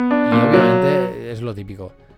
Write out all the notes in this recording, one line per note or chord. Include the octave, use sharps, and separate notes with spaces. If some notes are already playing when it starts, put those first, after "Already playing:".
Already playing: B3
D4
A#2
F#3